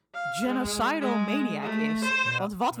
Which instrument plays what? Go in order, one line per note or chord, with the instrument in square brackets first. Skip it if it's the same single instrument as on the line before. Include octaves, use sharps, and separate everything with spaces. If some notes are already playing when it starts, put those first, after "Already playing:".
[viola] F5
G#3
G#3
A3
C5